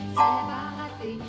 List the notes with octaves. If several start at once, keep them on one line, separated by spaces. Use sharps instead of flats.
D5 F#5 A5 A#5 C6 D6